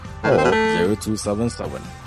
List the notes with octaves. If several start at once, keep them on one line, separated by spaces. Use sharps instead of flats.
A2
B2
C4
B2
A3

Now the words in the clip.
or 0277